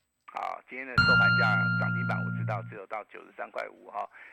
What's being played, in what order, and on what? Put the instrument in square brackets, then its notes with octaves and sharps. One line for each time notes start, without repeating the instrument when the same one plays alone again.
[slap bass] A#2 F3 B3 [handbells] F6